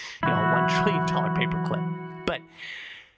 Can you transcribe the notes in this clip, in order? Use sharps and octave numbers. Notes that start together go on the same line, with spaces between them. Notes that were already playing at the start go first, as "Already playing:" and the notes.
E3 F#3 E4 F#4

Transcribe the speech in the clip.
you know, $1 trillion paperclip. But